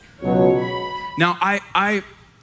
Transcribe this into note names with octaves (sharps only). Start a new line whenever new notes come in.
C#2 B2 F#3 C#5
B5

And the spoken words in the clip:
Now, I, I,